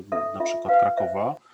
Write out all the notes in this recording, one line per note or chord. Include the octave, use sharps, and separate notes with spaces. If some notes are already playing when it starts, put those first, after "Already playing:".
A4 E5
F4 E5
B4 F5
C5 E5